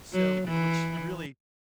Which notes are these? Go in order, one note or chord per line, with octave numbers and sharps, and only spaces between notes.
F#3
E3